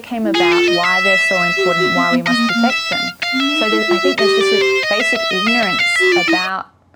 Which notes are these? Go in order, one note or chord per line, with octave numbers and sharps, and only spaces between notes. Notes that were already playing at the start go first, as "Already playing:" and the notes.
E4
F4 G#4
A4
D#5
E5
G4
F#4
F#4
C4
B3
B3 D#5
A#3
F5
A#3
E5
F5
F5
C4
C#4 E5
D4
D#4
E4
F4
F#4
G4 D#5
D5
C5
D#5
E5
E5
D#5
E5
E5
F5
F#4 E5
F4 D5
E4 D#5